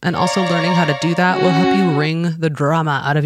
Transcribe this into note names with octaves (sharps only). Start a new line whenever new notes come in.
C#5 D5 F5 A#5
C#4 F#4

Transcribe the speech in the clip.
And also learning how to do that will help you wring the drama out of